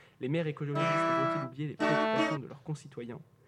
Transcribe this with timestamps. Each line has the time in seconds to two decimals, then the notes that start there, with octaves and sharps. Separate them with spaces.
0.75 E3 G3 E4
1.80 A3 D4 F#4
2.16 C#4 D#4